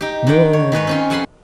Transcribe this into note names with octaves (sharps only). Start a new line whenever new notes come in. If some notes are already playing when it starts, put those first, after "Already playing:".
D#4 G4
D#3 D4 F#5 G5
C#5
D#3 G#4 B4 C#5
C4 C#4 F4
F2 F#5 G#5 A5 B5 C6